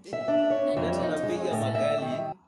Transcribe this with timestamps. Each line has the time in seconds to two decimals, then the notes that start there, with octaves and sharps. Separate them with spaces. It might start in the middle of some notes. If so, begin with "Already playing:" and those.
0.13 E5
0.28 D4
0.50 C#5
0.77 F2
1.03 D#4
1.23 G#3
1.51 A2
1.75 E5
2.02 D#3